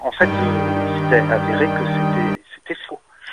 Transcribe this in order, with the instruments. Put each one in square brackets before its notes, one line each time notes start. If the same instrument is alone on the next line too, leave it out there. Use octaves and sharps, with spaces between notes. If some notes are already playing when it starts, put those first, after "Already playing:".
[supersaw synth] G2 D#3 G3 G5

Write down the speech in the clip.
En fait, il s'était avéré que c'était c'était faux.